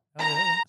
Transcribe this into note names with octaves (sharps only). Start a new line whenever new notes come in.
A#5